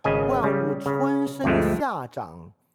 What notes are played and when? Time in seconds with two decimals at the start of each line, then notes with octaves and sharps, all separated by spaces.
0.04 G#1 C#3 D#5 G#5
0.43 C#3 G3
0.86 C#3
1.44 D2 G2 F3 G#3 A3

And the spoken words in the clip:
：“万物春生夏长，